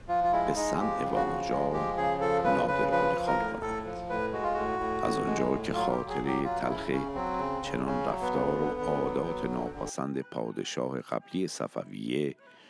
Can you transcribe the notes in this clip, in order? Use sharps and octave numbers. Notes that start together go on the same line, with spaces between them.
F3 F4
F4
G#3 E4
G#3 D#4
F3 G4
C#3
F#4
F3
G#3
F3 G4
C#3 G#4
F3 A4
C#3 B4
C#3 B4
F3 B4
F3
A#4
A2
A2 A4
F3
A2 B4
G#3 F#4
F4
A2 F#4
A2
A2
G#3
A2
F#3 F4
G4
F#3
G#4
F#3
G4
F#3 F4
F4
C#3 E4
C#3 C#4
F#3 C4
C#3
C#3
C#3 C#4
F#3
B3
C#3
D3
D3
F#3
F#3
D3
D3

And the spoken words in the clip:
به سمع والاجا نادر قلی خان کنند. از آنجا که خاطره تلخ چنان رفتار و عادات ناپسند پادشاه قبلی صفویه